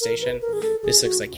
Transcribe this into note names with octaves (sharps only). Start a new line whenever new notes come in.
A#4
B4
A#4
G#4
A4
G#4
F#4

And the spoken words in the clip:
station. This looks like